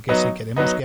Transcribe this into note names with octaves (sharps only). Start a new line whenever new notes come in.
F#3 B3 D#4
F#3 B3 D#4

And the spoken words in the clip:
que si queremos que